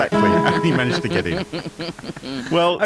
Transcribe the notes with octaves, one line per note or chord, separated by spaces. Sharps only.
G#3 E4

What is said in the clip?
it. exactly, and he managed to get in. Well,